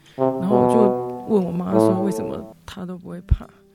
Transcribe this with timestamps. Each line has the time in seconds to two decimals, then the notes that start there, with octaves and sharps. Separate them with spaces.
0.19 C3
0.51 B2
1.73 A2